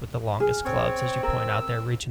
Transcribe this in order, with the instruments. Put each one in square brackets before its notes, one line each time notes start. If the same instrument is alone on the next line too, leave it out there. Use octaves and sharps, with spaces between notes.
[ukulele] G#4 [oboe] F5
[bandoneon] C4 [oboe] C#5
[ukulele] A#4 [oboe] E6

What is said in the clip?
with the longest clubs, as you point out there, reaching